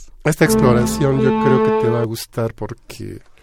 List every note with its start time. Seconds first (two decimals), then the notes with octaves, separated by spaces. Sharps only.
0.45 C2 C3 D#3 A3
1.15 A3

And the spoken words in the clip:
Esta exploración yo creo que te va a gustar porque